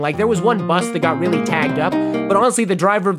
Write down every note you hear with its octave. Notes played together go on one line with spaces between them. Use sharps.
F2
F3
F3
A#3
A#2 C4
G#3
A#3
C2
C4
C2
C2 D#4
A#3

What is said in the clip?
Like there was one bus that got really tagged up but honestly the driver of